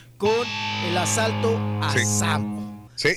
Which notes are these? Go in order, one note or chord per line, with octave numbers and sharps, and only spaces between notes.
G#2 A5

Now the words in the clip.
con el asalto a Sí. Samo. Sí.